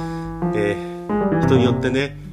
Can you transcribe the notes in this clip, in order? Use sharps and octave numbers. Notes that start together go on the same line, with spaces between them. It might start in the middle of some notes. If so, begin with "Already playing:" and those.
Already playing: E3
F3
G#3
G3
E3
C3
A#2
C3